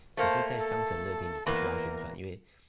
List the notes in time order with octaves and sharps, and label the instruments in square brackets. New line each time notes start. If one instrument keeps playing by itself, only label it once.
[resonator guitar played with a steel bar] A3 A#3 [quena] C5
[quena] A4
[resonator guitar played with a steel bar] E2 A#3 B4 [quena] A#4